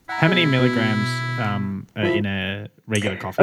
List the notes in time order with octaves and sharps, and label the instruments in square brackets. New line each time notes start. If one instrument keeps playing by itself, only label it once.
[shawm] E4 [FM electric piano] F#5 A#5
[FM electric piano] B2 G#3
B2
[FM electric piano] F3 E4 [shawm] B5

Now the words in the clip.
How many milligrams um, in a regular coffee?